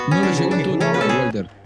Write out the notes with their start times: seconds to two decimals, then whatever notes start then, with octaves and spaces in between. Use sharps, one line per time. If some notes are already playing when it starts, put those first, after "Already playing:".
Already playing: B3 F#4
0.11 C#4
0.23 D4
0.37 C#3
0.51 D4
0.80 C#3 C#4
0.94 B4
1.01 A4
1.09 G#4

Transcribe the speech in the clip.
No le llegó en todo el jugaban- mundial, Walter.